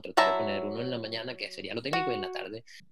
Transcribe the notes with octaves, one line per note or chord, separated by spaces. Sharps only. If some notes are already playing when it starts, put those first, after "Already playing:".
F#3 E4 E5 A5 A#5
F#4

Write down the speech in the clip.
Tratar de poner uno en la mañana, que sería lo técnico, y en la tarde